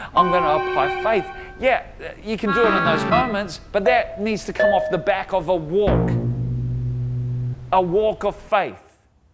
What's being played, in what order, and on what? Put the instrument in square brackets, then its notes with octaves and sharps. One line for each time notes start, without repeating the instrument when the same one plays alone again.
[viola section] F#4 G5 [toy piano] C6
[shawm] C#4
[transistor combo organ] G3 D#4 E4
C#3 G3 A3
[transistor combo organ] D#2 F3 D#6 [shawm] E5
[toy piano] E5
D#5
[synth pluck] A#1 [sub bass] B2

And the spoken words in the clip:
I'm going to apply faith. Yeah, you can do it in those moments, but that needs to come off the back of a walk, a walk of faith.